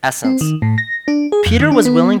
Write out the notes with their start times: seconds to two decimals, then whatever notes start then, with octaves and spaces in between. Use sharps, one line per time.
0.25 C4
0.41 D#3
0.62 A2
0.78 A#6
1.08 D4
1.32 G#4
1.46 F2
1.60 D#3
1.72 D4
1.85 B3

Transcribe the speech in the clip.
essence. Peter was willing